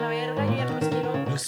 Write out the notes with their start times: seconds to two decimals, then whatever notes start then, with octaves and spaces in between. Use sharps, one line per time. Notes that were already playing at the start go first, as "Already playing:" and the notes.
Already playing: D#3
0.37 G#2
0.47 A#2
0.58 B2
0.69 D#3
0.81 D#3
0.91 D#3
1.03 D#3
1.14 C#3
1.26 B2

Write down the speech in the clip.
la verga, yo ya no los quiero los